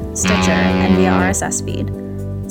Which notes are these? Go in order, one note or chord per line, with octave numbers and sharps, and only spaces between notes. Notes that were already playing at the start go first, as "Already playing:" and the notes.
F#2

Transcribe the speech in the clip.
Stitcher, and via RSS feed.